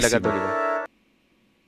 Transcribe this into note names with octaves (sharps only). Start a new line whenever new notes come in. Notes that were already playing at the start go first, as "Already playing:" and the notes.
D4 E4 A4 A#4 C#5 E5